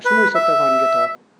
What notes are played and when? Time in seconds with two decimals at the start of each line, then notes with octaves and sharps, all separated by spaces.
0.05 B4
0.35 E5